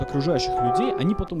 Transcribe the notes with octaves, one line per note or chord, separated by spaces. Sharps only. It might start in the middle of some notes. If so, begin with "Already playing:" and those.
Already playing: F#3 B3 E4 B4
A4
F#4
A3 C4 E4 A4
G4
F#4
G4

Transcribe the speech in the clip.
окружающих людей, они потом